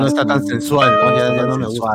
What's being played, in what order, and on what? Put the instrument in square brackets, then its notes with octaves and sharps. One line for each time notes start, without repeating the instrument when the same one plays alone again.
[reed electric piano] D4
[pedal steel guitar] D#5
[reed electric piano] C#2 A4 D#6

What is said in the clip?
no está tan sensual, ¿no? Ya- está ya tan no me gusta.